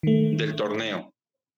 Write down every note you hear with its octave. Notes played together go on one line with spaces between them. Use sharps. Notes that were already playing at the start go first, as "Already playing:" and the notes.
D#3 A3